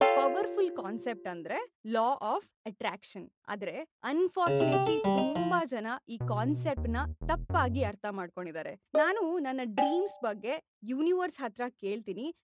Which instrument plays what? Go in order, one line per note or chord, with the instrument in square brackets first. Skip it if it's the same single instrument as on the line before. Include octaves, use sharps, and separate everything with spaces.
[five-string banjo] F4 G4 A4 C#5 F5
[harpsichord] C#3
C3
G4
A4
G3
D#4
F3
[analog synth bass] B2
D#2
E1
F#2
[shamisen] D#5
[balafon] D5 G5 G#5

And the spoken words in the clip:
ಪವರ್ಫುಲ್ ಕಾನ್ಸೆಪ್ಟ್ ಅಂದ್ರೆ ಲಾ ಆಫ್ ಅಟ್ರಾಕ್ಷನ್. ಆದ್ರೆ ಅನ್ಫಾರ್ಚುನೇಟ್ಲಿ ತುಂಬಾ ಜನ ಈ ಕಾನ್ಸೆಪ್ಟ್ನ ತಪ್ಪಾಗಿ ಅರ್ಥ ಮಾಡ್ಕೊಂಡಿದ್ದಾರೆ. ನಾನು ನನ್ನ ಡ್ರೀಮ್ಸ್ ಬಗ್ಗೆ ಯೂನಿವರ್ಸ್ ಹತ್ರ ಕೇಳ್ತೀನಿ.